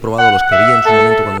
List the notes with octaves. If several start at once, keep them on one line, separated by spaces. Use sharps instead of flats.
F#5
E5
A4